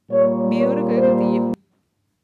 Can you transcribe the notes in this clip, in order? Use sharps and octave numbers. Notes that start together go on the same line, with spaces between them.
A#2 G3 A#3 C#5
C#5
C5